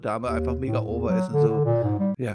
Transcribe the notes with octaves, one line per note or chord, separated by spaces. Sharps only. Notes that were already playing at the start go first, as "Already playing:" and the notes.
D#2
A2
E2
F#3
D3
D3
A#2
G#2
G3